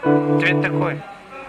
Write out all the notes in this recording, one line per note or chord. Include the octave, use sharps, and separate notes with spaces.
D3 E4 B4